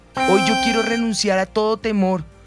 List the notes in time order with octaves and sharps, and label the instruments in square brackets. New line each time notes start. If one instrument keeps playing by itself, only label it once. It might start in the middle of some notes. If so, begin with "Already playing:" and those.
[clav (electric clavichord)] C4 [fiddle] G5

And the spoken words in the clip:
Hoy yo quiero renunciar a todo temor.